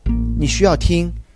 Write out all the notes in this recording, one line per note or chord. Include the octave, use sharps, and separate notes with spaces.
A1 A#3